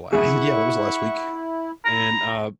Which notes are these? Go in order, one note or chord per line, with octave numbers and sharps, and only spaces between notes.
E4 G#4 E5 F#5 C#6
E4 A#5